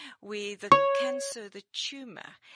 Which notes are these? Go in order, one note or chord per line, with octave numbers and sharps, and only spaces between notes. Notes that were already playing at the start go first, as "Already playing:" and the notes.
C#5 C#6